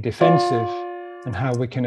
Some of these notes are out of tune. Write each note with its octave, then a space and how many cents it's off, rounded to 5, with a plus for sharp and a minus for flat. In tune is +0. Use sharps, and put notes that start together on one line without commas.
F4 +20 D5 -35